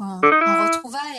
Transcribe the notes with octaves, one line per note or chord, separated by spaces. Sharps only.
D3
D#4
E4